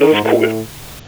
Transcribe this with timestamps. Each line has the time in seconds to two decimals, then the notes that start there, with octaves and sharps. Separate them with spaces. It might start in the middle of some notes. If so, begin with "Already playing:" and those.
0.02 D#3
0.12 G#2
0.23 A2